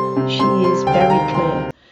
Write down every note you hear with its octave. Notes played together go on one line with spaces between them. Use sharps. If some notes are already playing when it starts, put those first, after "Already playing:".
Already playing: C3 G3 C6
C3
C3 C6
G3 C6
D2 G5
F5
G5
D#3 A#5
D2 C6